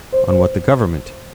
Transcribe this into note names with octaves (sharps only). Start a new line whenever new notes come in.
C5